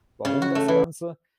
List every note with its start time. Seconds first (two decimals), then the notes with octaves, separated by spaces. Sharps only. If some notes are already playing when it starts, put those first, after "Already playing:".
0.25 C#3
0.42 F#4
0.55 A3
0.68 E3